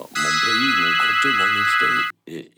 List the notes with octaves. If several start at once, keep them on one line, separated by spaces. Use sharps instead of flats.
D#6 E6 F#6 G#6 B6 C7